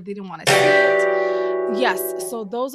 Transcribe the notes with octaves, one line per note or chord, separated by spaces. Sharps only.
E3 F#3 G4 D5